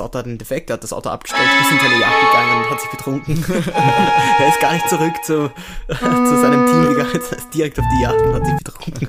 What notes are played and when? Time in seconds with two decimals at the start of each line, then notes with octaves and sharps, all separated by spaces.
1.32 C#4 B5 E6 G#6 A6 C#7
1.78 D#6 A6 C7
2.08 G#4 A4 D#5 C#6 E6 C#7
3.73 A#4 G#5
6.02 B3
7.77 A#1 D#2 A#2 A5
8.09 A4
8.21 D1 B2 C#4
8.41 D3 E3 B3 G#5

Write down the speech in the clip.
Auto hat einen Defekt, er hat das Auto abgestellt, ist in seine Yacht gegangen und hat sich betrunken. er ist gar nicht zurück zu, zu seinem Team gegangen, ist direkt auf die Yacht und hat sich betrunken.